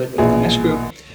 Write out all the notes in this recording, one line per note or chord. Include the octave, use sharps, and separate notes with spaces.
A#1 B2 E3 G#4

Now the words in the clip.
egyáltalán eskü.